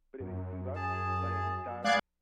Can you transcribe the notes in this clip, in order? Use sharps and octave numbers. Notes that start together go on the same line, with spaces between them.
F#2
G#4 A5
G#3 B3 G#4 D5 F5 F#6 G#6